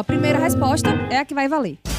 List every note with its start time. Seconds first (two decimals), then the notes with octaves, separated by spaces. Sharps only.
0.09 A2 C3 F3 C4
0.28 C#5 D5
0.47 F#1 E2 A2
0.85 D#3 B3 C5
0.99 C4 G#4